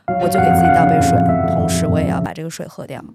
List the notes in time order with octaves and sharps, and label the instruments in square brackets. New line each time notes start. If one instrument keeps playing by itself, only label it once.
[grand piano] F#3 [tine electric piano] F5
[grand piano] F#3
[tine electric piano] F5
[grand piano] F2 [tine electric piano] F#5
[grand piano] F2
[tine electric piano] F#5
[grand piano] C#3 [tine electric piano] F5
[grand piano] C#3
F2
F2
[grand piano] F2 [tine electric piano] E5
[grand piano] F2
F2
F2
F2
C#3